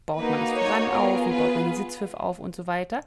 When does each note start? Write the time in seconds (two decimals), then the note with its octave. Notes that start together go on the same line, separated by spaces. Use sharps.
0.16 A#3 D#4 F#4 B4
0.54 C#5
0.92 B3 F4 G#4 A#4
1.30 B4